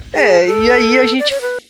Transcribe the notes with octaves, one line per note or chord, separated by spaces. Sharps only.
G#4
A4
D5
C#5
B4